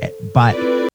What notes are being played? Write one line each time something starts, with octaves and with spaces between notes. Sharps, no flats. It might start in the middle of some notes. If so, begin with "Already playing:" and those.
Already playing: A4 C5
C4 E4 F4 A4 B4 D5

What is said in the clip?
eh, but